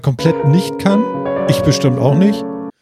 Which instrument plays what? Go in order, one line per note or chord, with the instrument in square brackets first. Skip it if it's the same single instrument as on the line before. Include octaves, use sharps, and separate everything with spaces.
[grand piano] C#3 B4
A#4
C#3 A#4
C#3
F#3 B4
C#3
C#5
F#3 D5
C#5
C#3
C#3
A3
A3